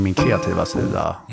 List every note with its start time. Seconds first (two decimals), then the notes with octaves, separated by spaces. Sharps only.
0.18 D3 E3 C5 D6 D#7
0.73 A#1 G2 B2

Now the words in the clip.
min kreativa sida.